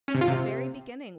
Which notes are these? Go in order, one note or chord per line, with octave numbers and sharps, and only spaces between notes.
C#4
C3
F4
C3